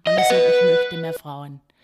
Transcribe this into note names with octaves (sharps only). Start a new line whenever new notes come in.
D#5
F#5
B4